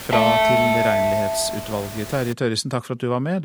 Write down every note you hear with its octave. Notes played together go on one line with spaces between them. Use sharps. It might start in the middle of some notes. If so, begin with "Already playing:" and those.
E5 A5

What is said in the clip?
fra Tilregnelighetsutvalget. Terje Tørresen, takk for at du var med.